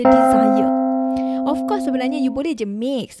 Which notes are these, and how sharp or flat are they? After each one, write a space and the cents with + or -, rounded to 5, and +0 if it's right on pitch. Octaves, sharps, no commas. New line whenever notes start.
C4 -5 F5 -45 A#5 +0